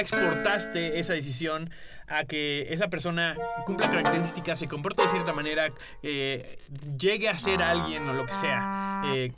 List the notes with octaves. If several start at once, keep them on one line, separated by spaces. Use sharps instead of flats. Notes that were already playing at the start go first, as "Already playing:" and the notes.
A3 C#4
A#4 F5
F#3 F4
D3 G3 A3 C4 D4
F3 A#3 D4
G#4 A#4 B4 C#5 A#5 C6
D#2
A#4
G3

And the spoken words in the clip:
exportaste esa decisión a que esa persona cumpla características, se comporte de cierta manera, eh, llegue a ser alguien o lo que sea. Eh,